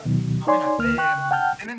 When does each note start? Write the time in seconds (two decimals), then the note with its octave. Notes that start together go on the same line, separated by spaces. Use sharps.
0.05 D2 B2 D#3 F#3
0.47 D#4 C#5 D5 G#5 C6
0.78 D2 A#3 F6
0.98 G5 C#6 F#6
1.31 F#5 G5 A5 F6 G6